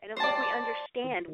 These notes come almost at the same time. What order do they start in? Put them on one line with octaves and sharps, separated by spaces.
C5 A5 D5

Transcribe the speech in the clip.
I don't think we understand mm-hmm.